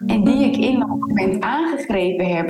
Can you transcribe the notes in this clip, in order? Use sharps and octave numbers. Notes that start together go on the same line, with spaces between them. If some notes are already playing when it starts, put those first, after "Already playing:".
Already playing: G3 A#3
A3 C#4